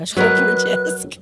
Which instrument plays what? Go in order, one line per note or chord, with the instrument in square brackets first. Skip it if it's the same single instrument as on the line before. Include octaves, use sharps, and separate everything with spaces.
[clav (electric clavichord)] F#3 A#4 [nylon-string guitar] B4 D#5 [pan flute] F#6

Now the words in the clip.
Acho que vou pôr Jéssica.